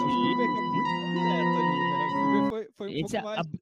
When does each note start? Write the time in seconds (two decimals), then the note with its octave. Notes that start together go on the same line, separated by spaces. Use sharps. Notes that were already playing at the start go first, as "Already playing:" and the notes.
Already playing: F3 G#3 B3 B5
0.85 F3 B3 A#5
1.16 B5
2.09 C#3 G#3 C#4 B5